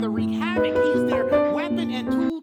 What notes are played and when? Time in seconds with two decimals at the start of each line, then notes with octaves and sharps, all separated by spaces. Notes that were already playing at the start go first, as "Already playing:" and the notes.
Already playing: A2
0.17 A2
0.56 D#4 B4
0.75 B4
0.94 B2
1.12 C5
1.31 D4 D5
1.70 A#2
2.07 C4